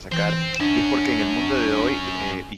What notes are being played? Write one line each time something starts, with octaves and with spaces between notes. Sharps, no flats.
E3 C5 G5
F#2 C#4 D4